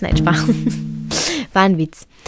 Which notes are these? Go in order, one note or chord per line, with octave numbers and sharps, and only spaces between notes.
D#3 A3